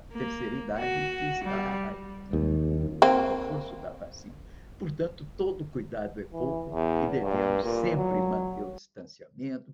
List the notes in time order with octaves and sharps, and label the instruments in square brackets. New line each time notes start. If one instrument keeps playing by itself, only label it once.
[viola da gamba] A#3
F#4
G3
[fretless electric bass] D#2
[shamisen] A#3 C4
[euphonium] E3
E2
G2
A#2
F#3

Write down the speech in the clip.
terceira idade que está com o, o reforço da vacina. Portanto, todo cuidado é pouco e devemos sempre manter o distanciamento,